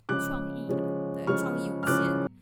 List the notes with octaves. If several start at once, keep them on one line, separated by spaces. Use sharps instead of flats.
C#3 F3 G#3 C#4 D6 F#6
C#3 F3 G#3 C#4
C#3 F3 G#3 C#4 C#6 F6
F6
C#3 F3 G#3 C#4 D6 F#6